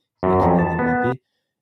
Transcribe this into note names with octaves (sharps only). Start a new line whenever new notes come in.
F#2
F2
A5
B3